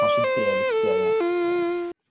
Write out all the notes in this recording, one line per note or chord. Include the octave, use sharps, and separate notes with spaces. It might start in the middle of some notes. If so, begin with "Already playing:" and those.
Already playing: D5
C5
A4
F4